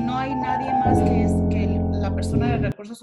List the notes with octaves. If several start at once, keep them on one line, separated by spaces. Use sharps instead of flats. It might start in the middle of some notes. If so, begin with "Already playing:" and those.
Already playing: D2 C3 E3 G5 A5
A5
A5
G#5
G#5
G5
F1 F2 C#3 E3 F#5
E1 D#2 C#3